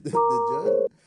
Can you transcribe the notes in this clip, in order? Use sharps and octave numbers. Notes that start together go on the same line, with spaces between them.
A#4 A#5 D6
G#4 A#4 C5 C#5